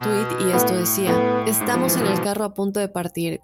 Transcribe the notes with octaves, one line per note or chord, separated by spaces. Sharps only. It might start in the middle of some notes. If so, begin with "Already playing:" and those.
Already playing: B2
A2 B3
A2 B3
G#2
F3
E3
B2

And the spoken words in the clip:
tweet y esto decía, Estamos en el carro a punto de partir.